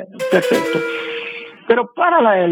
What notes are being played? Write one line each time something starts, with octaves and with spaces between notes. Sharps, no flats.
C5
C#5
B4
E4
A#4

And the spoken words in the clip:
Perfecto. Pero para la